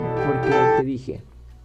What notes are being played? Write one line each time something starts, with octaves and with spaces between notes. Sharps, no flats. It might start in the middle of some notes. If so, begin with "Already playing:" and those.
Already playing: E2 B2 B3 A4
G4
G4
A4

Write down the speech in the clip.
porque te dije